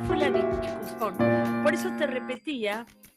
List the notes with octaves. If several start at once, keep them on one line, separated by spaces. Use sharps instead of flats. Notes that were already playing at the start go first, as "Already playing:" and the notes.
Already playing: A#2
F#4
G4
E5
A#2 D5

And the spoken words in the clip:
fue la discusión. Por eso te repetía